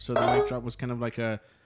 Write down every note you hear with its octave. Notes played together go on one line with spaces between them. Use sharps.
E5
F4
F#5
G#4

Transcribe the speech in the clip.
So the mic drop was kind of like a